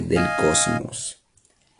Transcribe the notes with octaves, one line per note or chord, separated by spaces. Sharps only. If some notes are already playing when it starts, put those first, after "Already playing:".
D#5 F5 G#5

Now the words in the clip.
del cosmos.